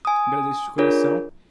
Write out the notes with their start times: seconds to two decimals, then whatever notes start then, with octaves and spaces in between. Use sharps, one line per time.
0.05 G#5 D#6
0.78 D4 F4 G#4 A#4 C#5